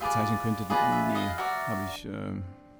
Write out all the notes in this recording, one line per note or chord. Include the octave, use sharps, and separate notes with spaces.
F4 G#4 B4 D5 E5
F4 G#4 B4 D5 D#5
E5
D#5 F5
F#4 A#4 D5 E5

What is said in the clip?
bezeichnen könnte, nee, habe ich, äh,